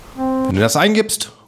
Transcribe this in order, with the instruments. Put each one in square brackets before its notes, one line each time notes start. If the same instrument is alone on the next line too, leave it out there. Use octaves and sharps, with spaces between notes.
[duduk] C4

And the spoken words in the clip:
Wenn du das eingibst,